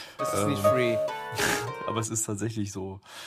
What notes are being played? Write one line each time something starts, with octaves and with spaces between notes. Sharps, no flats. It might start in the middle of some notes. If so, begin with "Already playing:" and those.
D3 C#5 D#5
A3 C#5 D#5
D3 A4 B4
G#4 A#4
F#3
A#4 C5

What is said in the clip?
das ist nicht ähm, free. Aber es ist tatsächlich so.